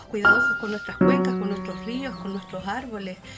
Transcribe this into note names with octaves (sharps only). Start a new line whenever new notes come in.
F6
F#3